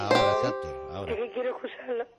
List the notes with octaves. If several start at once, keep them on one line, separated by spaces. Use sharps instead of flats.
G4 C5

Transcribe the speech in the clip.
Ahora, ¿sí? exacto, ahora. Es que quiero escucharla.